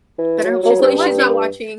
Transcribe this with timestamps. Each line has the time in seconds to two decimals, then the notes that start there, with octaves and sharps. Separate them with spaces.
0.19 E3
0.45 F#3
0.63 F#3
0.81 G2
0.98 G2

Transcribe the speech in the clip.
better hope hopefully she's not she's not watching.